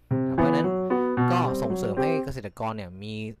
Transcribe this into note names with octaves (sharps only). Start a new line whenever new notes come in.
C3
E3 B3
F#3
B3 F#4
B2
G3 C4
F#3
C4 G4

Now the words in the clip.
นะเพราะฉะนั้นก็ส่งเสริมให้เกษตรกรเนี่ยมี